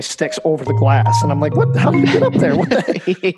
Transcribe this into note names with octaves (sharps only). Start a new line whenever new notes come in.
D#5
A2
A#5
E3
C3
F#3
C#4
C4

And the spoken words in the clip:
stick's over the glass, and I'm like, "What? How did it get up there? What the, yeah.